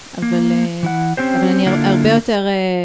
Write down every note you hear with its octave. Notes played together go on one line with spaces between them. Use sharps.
A#3
E3 E4 F#5
C4 C#4 G4 C5
D3 A#3 D4 E4 F4 A4